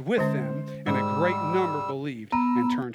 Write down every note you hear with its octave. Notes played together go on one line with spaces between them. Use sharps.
D3 G#3 C#4 C5
G#2 G3 C5 E6
B3 A#5 E6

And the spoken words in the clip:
with them, and a great number believed and turned